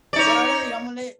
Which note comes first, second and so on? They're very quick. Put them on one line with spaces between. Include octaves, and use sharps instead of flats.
D5 D#4 C#5